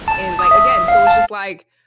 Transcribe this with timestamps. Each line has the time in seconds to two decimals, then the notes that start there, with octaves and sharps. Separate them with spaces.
0.08 A5
0.39 D#6
0.51 E5
0.88 F5
1.07 A5